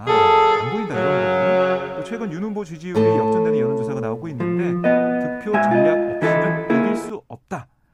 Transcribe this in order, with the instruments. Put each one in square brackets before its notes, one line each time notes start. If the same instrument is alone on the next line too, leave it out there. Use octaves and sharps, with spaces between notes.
[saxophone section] F#3 A#3 G#4 A4
F#2 C#3 F#3
[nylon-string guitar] A2 A3 A4 A5
[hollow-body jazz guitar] F3
B3 B4 D#5
G#2 G#3 E5 G#5
F4 D#5
E3 E4 A4 D#5
A#3 E4 G#4